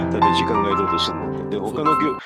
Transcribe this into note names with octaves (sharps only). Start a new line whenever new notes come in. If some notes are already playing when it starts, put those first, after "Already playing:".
Already playing: F2 C3 E3
A5 C6
A#5 D6
C6 E6
C6 E6
D3 G3 C4
C6 E6